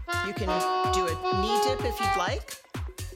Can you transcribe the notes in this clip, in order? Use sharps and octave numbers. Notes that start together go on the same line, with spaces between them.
F4
D#4 F#4
F#4
G#4
G4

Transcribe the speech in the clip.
You can do a knee dip if you'd like.